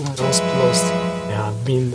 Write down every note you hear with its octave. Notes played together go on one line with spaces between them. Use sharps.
F3 F#3 G#3 B4 E5